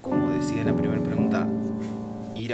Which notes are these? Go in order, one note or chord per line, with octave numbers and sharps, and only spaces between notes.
C4
F#1 E2 B2 F#3 D4
F#1 E2 B2 F#3
A1 A2 G3